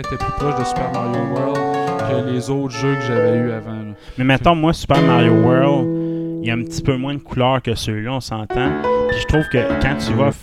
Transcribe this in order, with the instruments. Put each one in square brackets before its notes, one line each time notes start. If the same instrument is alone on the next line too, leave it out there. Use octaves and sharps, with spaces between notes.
[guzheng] D5
G4
B3
F#4
F3
G3
C#3
A3
F#4
C#5
F3
A2
[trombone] C#3 [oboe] A4
[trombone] D#3 [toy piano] B4
[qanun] E3 G#3 C6
[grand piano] F#4
D2
B4
A6
G6
C#4
D2
A2